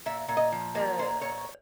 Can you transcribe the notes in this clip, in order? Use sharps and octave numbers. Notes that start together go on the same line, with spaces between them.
A#2 E5
A#2
D#5
F3
A#3
A#2 C5
A#2 C#5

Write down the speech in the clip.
Euh,